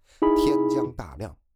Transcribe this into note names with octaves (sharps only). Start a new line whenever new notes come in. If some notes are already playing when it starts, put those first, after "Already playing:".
D#4 E4 G#4 B5